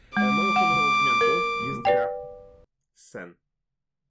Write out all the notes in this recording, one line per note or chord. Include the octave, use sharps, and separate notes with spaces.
G#3 D6
F#5
A#4
B4 D5 G5